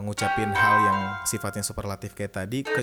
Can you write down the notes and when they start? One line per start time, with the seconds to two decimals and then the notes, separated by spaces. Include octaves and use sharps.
0.18 C#4 G4
0.55 C4 F#5 G5 B5
0.92 F5
2.65 D#4 A4